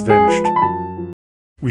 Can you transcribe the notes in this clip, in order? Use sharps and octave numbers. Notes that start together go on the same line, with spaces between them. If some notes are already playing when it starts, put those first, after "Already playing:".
Already playing: G#3
G#4
F3 B4
A5
B5
F#2 A5
F3